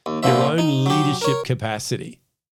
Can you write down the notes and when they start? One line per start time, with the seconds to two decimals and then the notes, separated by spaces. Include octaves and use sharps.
0.06 D#2
0.23 A#1 A#2 D3 F3 E5
0.58 D#4
0.86 F#3 G4
1.21 A#4 C#5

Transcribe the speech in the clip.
your own leadership capacity.